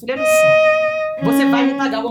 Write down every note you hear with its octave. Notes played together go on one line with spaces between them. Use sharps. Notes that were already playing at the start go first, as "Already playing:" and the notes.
D#5
C#4